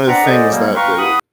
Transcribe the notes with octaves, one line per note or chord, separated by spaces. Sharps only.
C4 D4 B4 D5 F#5 A#5
G#4 A4 C5 D5 D#5 F#5
F#2 F#3 G3 A#3
F4 B4 F5 G5 A#5 C#6
E2 F#5 B5 D#6